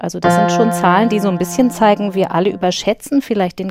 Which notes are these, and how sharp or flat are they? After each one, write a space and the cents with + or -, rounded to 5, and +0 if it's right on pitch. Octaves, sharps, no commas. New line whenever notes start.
F3 -15 F4 +0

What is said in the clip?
Also das sind schon Zahlen, die so ein bisschen zeigen, wir alle überschätzen vielleicht den